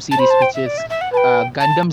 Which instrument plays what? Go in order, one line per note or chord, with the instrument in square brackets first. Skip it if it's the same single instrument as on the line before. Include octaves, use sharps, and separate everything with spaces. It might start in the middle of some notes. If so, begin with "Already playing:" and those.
[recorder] A5
[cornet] C5 [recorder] B5
[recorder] A5
G5
E5
D5
E5
E5
F#5
[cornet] B4 [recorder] A5
[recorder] G5
A5